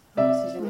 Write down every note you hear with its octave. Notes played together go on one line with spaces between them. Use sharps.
C3 D5 E5